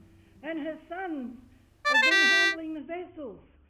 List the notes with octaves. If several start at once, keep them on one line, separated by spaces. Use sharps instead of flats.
D5
A5
C5
G4